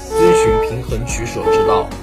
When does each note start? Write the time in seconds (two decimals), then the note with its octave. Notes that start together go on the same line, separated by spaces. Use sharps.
0.13 A4
1.44 A4